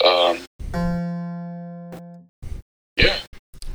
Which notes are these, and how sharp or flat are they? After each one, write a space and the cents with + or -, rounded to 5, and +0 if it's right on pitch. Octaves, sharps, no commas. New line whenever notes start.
F3 -20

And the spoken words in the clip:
Um. Yeah.